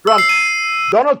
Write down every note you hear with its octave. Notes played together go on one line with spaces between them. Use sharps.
E6
C7
D#7